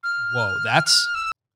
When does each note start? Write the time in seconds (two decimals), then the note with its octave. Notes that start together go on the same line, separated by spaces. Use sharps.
0.03 F6
0.86 F6
1.14 E6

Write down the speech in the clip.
"Whoa, that's